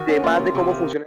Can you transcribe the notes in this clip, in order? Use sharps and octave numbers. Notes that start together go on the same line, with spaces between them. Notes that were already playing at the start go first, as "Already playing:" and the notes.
Already playing: D#3 D#4 F#4
C#4
A#3 F4
C3
C3
D#3